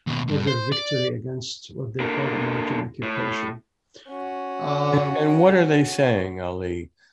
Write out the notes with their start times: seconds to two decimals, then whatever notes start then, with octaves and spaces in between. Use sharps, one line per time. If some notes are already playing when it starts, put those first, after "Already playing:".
0.07 D#2 B2
0.28 E2 G2
0.47 C5
0.72 D5
2.00 D3 A#3
3.03 A2
4.08 C#4 F#4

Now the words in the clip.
for their victory against what they called American occupation. Um, and what are they saying, Ali?